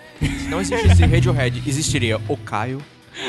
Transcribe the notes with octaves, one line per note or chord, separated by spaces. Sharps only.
E2 C#4
F2 F3
B2 C4
G#2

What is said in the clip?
Se não existisse Radiohead, existiria o Caio.